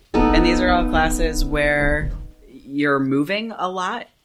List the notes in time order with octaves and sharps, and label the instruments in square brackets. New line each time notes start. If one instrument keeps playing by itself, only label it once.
[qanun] B3 D#4 A4